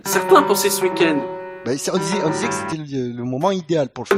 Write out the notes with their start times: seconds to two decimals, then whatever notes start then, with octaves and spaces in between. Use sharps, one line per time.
0.06 G3
0.13 F#3
0.29 F#3
0.35 G3
0.81 F#3
0.91 E3
1.00 F#3
1.97 G3
2.12 F#3
2.27 A2
2.43 G2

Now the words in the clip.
Certains pensaient ce week-end. Bah, on, disait, on disait que c'était le, le moment idéal pour le faire.